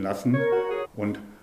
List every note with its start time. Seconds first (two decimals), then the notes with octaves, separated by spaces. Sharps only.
0.34 A#4 C#5
0.52 F#4
0.70 G#4 C#5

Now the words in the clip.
lassen. Und